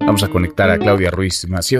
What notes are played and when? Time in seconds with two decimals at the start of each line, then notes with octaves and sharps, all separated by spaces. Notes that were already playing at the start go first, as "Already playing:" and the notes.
0.01 D4
0.22 D#3
0.63 G#3
0.81 F#4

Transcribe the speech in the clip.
Vamos a conectar a Claudia Ruiz Macías.